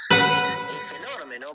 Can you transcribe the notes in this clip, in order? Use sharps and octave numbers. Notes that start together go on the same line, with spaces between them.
B4 F#5